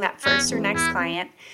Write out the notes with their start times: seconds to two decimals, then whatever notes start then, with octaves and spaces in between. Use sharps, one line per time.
0.25 E2 C#4
0.49 E3 G#3 C4
0.74 E2 E4
0.98 C4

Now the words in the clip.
that first or next client,